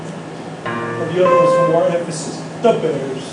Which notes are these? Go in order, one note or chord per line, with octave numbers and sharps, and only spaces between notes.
A#2
C5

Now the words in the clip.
And the other was more emphasis, the Bears.